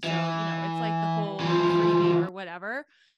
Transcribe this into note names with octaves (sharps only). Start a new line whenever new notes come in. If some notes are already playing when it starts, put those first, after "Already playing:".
E3
E3 F3